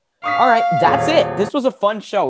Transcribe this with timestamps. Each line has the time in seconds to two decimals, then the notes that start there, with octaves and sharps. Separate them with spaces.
0.24 F5 C#6 D#6 B6
0.84 D#1 E2 C#5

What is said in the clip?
All right, that's it. This was a fun show.